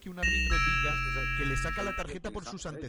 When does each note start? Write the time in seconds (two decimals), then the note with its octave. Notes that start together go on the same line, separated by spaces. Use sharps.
0.23 B1 A#6 E7 F7
0.50 F1 E6 G#6 D7